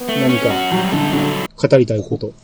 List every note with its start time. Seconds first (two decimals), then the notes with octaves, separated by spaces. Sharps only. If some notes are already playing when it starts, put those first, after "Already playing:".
Already playing: B3
0.09 A3
0.29 C#4
0.50 F#4
0.71 F#3 G3
0.92 D3 A4
1.12 D3 F#3